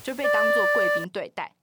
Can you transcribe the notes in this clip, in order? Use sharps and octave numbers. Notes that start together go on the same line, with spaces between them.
D5